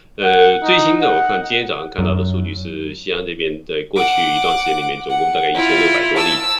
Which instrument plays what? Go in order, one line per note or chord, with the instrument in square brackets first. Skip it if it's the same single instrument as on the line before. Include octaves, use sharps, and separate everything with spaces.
[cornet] F#5
D#4
F#5
[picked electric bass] F#2
[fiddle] F#5 D6
F#5
E4 F4
A5 E6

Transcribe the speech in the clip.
呃，最新的我看今天早上看到的数据是，西安这边在过去一段时间里面，总共大概一千六百多例。